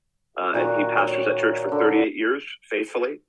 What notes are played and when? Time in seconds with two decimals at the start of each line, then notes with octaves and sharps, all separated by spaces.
0.54 A#2 D#3 F#4
0.98 C#5
1.72 D3